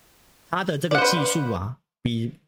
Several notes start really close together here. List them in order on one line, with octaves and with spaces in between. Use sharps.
D5 F#5 C5 B4